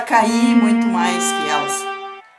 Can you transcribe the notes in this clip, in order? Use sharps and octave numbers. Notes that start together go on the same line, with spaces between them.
A#3
G4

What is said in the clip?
caí muito mais que elas.